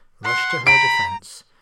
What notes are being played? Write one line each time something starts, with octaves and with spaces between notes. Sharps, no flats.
F#5 C6
A#5 B5 D7